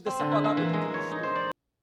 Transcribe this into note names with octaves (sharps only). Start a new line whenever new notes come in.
C4
D3
E4
A#3
E3
G#3
C#5
D#4
C5
D5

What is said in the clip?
dessa palavra de Cristo,